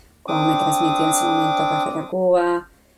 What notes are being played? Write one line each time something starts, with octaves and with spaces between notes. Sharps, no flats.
C4 D4 D6 D#6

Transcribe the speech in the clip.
como me transmitió en su momento Café Tacuba